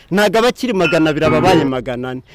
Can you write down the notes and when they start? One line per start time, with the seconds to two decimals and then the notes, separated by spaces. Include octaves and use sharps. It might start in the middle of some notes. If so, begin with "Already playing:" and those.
0.84 F6 D#7 E7 F#7
1.24 F1 B2 D#6 C#7
1.44 E1 E3 G4 A#4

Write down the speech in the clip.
Ntabwo aba akiri magana abiri aba abaye magana ane.